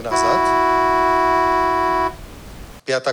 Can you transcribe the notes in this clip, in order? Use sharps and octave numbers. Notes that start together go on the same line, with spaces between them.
E4 F#4